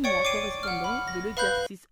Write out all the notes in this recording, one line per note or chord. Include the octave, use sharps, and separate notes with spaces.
C#5 D5 G5 C#6 C#7
D6 C7 D7 D#7
F#5 F6
B5
A#6
B4 F5 B5 F#6 G6